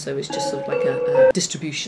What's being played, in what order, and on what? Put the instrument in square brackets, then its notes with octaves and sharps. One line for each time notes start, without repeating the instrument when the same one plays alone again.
[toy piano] D#4 C#5
B4
B4
[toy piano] C#4 A#5 [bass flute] C5